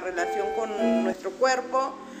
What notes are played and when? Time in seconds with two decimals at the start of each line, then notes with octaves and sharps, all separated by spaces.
0.16 A4 G5
0.78 A#3 E4 E5 G#5